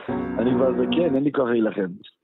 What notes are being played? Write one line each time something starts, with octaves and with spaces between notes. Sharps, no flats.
C#2 B2 F#3 C#4
B1 B2 F#3 B3 D#4
E2 B2 A#3